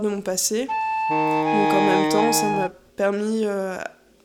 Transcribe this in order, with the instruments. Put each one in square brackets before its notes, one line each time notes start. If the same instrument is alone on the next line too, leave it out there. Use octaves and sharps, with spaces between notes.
[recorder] A5
[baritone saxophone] D#3
[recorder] G#5
G#5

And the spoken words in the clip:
de mon passé. Donc en même temps, ça m'a permis